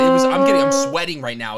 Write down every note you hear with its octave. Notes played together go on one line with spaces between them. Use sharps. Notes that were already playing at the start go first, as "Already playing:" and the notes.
Already playing: C4
C#4